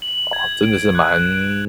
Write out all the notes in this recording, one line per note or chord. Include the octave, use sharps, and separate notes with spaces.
F#7
G#6
D7
F#6
D7